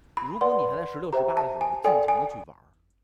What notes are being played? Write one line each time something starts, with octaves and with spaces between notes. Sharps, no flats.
B5
B4 D5 F#5 C6
G4 C5 E5 G5 A#5
A5
G#5
A4 D5 G5 G#5
G#5